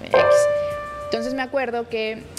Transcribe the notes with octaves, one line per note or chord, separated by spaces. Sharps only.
C5
D5